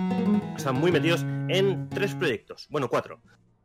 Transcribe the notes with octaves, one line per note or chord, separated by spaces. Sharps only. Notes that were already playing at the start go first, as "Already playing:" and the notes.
Already playing: F#3
B3
A#3
G#3
F#3
E3
D#3
D#3
C#3
C#3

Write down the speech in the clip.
están muy metidos en tres proyectos, bueno, cuatro.